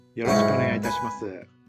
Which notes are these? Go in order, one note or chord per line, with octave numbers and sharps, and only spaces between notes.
B1 G#2 E4 C#6
B4 G#5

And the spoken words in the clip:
よろしくお願いいたします。